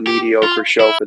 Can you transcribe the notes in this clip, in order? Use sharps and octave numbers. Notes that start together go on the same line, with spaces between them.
G4
F4
E4